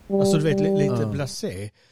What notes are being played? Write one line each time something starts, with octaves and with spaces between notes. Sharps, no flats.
G3
G3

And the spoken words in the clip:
Alltså du vet, li- lite Ja. blasé.